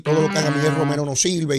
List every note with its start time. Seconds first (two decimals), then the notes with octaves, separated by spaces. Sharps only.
0.07 D3
0.19 G3
0.30 G3
0.42 C#3